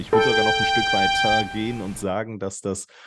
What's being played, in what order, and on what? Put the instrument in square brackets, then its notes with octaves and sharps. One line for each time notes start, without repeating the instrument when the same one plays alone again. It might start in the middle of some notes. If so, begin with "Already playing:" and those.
[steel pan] A4 [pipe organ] G5